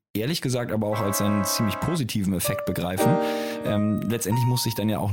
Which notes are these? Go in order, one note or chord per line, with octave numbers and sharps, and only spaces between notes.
C#4 D#4 C5 C#5 E5 B5
D5
A#3 D4 D#4 G4
D#5
A#5